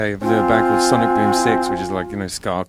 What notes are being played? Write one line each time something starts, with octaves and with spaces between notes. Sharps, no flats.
C4 F4 G#5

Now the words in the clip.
I was in a band called Sonic Boom Six, which is like you know ska.